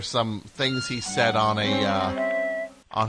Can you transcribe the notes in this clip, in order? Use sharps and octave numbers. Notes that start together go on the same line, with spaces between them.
F6
G2 F#5
G3 C4 C#4
E5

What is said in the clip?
some things he said on a uh, on